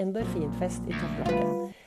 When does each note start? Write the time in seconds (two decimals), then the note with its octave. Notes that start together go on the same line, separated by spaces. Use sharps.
0.20 A#1 A#2 F#3 C4
0.93 D2
1.26 G3 F4 F#4 B4 F#5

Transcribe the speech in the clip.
Endorfinfest i topplokket.